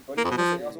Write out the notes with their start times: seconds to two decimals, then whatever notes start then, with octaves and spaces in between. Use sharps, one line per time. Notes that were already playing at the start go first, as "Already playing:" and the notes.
0.18 A#3
0.24 F2
0.31 B2
0.37 F3